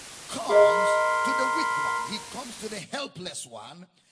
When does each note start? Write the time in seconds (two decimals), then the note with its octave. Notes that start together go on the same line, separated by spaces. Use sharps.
0.49 G#4 A#4 D#5 B5 C6